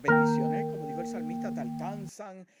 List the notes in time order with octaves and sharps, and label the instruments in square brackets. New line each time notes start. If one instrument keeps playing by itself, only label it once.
[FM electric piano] D#3 A#3 G5 [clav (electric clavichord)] A#4